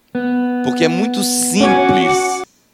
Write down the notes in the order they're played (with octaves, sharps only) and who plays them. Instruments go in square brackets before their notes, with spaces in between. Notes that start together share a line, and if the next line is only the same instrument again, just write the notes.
[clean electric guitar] B3
[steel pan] C#4 C#5 G#5 [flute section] F#4 F#5 D6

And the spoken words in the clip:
porque é muito simples